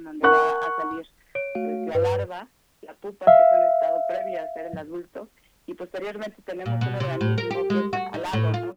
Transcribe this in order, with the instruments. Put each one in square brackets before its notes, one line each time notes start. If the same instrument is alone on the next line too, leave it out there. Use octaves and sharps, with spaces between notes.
[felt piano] A#4 F#5 C#6 F#6
[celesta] C#5 D7
[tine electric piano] A3 F#4 F5
[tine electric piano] G2 [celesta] B4
[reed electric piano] E5 F5
[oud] A#2
B2
C3
A2
A#4
G4
G#3
F#4
D#4
A2
F4